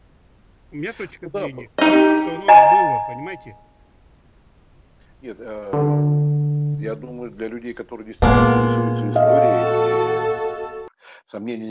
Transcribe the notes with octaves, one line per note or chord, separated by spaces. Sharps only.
D#4 G4 D#5
D#5 G#5 A#5
D3
A#2 G#3 A#3 B3
F#4 A4 D#5 F5